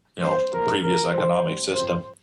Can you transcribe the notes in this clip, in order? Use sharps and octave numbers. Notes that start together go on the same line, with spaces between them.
G2 G3 C4 C5
C2 A#2 F3 A#3 A#4
C#2 C#3 F3 A#4
G2 D#3 G3 C5
G#2 G3 C4
F2 C#3 F3 C4 C5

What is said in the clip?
you know the previous economic system?